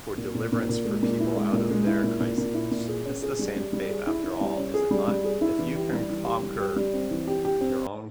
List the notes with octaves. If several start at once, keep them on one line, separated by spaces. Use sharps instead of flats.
A#2
A#2
A#2
A#2
G#3
A#2
E4
G#3
A#2
G#3
E4
A#2
A#2
A#2
E4
A#2
G#4
C#4
G#4
G3
G3
G3
G#4
E4
E4
G3
C#4
G#4
G3
G3
G#4
E4
E3
G4
G3
E3
G4
G3
G4
G3
C4
E3
G4
G4
C4